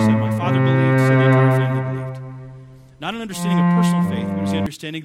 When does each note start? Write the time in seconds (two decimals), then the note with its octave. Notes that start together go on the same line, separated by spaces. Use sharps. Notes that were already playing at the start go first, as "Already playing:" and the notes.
Already playing: A2
0.42 C3
3.35 F3
4.09 G2